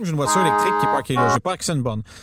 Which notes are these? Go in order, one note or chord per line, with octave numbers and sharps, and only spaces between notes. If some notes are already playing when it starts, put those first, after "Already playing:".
G#3 D#4 G#4
G#3 C#4 F#4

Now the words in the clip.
que j'ai une voiture électrique qui est parquée là. J'ai pas accès à une bonne.